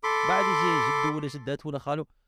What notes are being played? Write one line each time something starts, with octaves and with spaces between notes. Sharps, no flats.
A4 B5 C6 D6